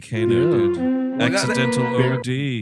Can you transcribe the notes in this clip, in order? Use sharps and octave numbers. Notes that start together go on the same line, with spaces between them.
F4
C4
A#3 B4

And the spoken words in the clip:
Kano Yeah. did. Well, Accidental Bar- OD.